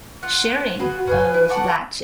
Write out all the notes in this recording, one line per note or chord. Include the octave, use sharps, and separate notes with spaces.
F4 F#5
F4 F#4 G#4 B4
C#4 G#4 B4 G#5
E4
A4 D5 F#5 C#6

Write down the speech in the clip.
sharing of that